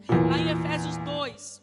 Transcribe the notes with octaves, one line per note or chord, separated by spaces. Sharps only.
E2 A#2